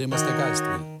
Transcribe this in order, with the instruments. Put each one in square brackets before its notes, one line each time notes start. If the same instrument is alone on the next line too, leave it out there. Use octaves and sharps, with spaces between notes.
[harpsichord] D#3 [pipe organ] D#4 F#4 C#5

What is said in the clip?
dem, was der Geist will.